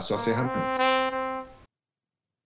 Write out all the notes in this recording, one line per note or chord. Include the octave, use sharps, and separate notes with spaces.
A#3
C4
C4
C4